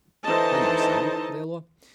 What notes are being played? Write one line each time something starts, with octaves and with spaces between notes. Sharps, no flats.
D3 E3 D#4 C5 D#5 A5